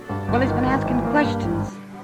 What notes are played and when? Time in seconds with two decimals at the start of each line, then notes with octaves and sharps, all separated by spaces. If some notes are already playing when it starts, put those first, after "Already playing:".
0.09 G2
0.28 G1
0.48 D#3
0.67 G#1
0.86 E3
1.05 A#3
1.24 G2
1.43 G#1